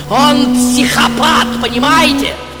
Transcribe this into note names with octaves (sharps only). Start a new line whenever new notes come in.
B3
A#3
B3
C#4
B3
C#4